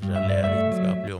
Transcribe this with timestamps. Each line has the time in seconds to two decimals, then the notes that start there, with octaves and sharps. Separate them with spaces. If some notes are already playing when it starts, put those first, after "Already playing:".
0.02 G2
0.16 E5
0.25 G2 D5
0.44 A3 E5
0.71 F#3